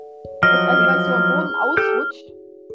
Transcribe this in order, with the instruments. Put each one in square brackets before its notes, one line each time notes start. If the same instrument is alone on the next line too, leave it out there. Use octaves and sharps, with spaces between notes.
[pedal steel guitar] F3 F#3 D#5 [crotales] F6
[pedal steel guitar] G4 A4 G6